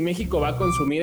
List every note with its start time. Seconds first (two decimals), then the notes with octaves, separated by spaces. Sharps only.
0.20 C#2 D3
0.38 B2 F#3
0.61 C2 D6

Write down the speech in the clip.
México va a consumir